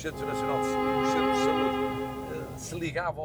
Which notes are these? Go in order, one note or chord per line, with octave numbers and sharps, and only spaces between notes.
C4 G#4